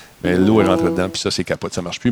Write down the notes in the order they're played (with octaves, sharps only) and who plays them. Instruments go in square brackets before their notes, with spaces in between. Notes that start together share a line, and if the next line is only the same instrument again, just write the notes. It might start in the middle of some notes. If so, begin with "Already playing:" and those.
[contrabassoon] D3
B2
F#3
F2
E3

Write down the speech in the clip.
mais l'eau est rentrée dedans, puis ça, c'est capote, ça marche plus.